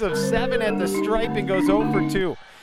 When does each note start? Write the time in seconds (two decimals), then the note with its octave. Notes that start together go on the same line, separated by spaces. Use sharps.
0.09 D3 G3 C4 A#4
0.23 C5
0.32 A#4
0.37 C5
0.51 A#4
0.66 G3 A#3 D4 A4
0.80 G4
0.95 D#4
1.22 D3 A3 C4
1.54 D4
1.66 D#4
1.80 D3 A3 C4 F#4
1.94 D#4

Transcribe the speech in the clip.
of seven at the stripe and goes 0 for 2.